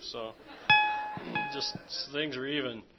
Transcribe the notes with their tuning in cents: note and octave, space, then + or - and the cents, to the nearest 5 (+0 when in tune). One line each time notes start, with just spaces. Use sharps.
G#5 +30
G#5 +20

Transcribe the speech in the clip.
So just things are even.